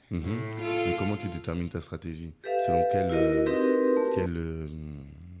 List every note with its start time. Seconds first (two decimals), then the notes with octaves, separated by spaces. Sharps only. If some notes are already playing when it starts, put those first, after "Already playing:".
0.22 A2
0.61 F4 A4
2.44 G4 A4 B4 E5 F5
3.09 E4 F#4 A#4 D#5
3.46 C4 D#4 F#4 G4 A#4 B4
3.97 A3